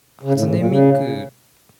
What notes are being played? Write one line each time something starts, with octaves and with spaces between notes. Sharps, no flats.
C#3
A2
A2
A#2
C#3